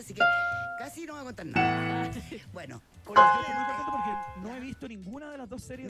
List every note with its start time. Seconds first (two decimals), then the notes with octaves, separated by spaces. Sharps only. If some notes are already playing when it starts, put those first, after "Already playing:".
0.20 F5
1.55 A2 E3 B3 F#5 E7
3.16 C5 G#5 C6 F#6